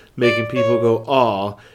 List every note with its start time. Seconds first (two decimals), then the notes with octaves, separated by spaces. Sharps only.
0.23 D5
0.55 C#5